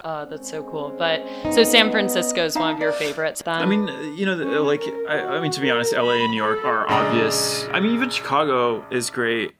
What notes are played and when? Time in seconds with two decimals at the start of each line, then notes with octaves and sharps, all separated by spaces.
0.24 G#3 C4 C#4
1.45 B3 D#4
1.92 D#5
2.55 D#4 E5 F5 A5
2.81 D5
3.59 D4 B4
4.41 C#4
4.77 A#4
5.11 F#4
5.59 A#4
6.01 B5
6.41 A4
6.89 A#1 C#3 G#3 D4 D#5 A#5